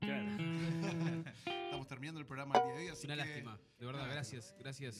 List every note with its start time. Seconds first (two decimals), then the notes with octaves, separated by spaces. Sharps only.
0.03 G#3
0.39 E3
1.47 F4 G4
2.55 A#4 F#5 B5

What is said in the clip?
Claro. Estamos terminando el programa el día de hoy. Así Una que- lástima. De verdad, gracias. Gracias.